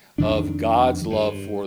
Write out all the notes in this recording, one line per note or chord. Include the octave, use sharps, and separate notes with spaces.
F2 D#3 D4
G2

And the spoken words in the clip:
of God's love for